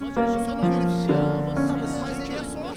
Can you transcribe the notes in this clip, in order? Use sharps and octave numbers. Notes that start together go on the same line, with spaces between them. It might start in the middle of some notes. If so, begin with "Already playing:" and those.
Already playing: C#4
A#3
F3
D3
C#4